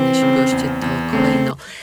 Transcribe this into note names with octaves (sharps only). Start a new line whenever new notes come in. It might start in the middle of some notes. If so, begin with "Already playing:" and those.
Already playing: E3 C4
C#3
E2
E2
A3 C4